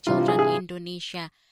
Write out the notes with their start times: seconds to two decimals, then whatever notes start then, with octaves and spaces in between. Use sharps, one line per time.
0.07 C3 E3 G3 F4
0.17 F4
0.28 G#4
0.39 G#4